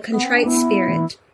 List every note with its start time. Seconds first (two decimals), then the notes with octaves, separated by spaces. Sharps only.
0.12 B3
0.23 C4
0.34 D4
0.45 B3 E4
0.88 E3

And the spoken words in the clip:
contrite spirit,